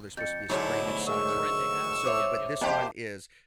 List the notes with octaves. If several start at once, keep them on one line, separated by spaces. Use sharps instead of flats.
F2 G6 A6 C#7
D2 G#2 F#3 A3 E4 C#5
G#4 A#4 D#5 C#6 E6
C5 C#5 E5 D6
F2 A#3 G4 C5